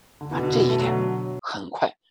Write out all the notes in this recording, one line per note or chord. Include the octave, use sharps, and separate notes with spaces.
D3
B2 E3
D3
E3
A3
D3 F#3